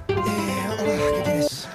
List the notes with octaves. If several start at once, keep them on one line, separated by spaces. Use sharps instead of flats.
G4
F4
F4
E4
C4
A#3
A3
D4
C4
A#3
C4
D4